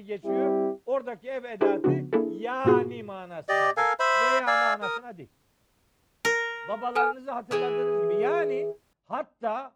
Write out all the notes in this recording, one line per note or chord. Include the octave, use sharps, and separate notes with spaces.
G3 C4 E4 G4
D4 E4 G4 G#4 C5
C#3 F3 B3 D4 F#4
A#3 D4 E4 G#4 A4
G#2 B2 B3 F4 F#4 G#4
G4 D5 D#5
A4 A#4 F5 G#5
C5 E5 B5
D5 F5 G#5 E6
A#4 D#6
A#4
A4 G#5 F6
E3 G#4 G#5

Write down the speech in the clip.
geçiyor. Oradaki ev edatı yani manasınadır. Veya manasına değil. Babalarınızı hatırladığınız gibi yani hatta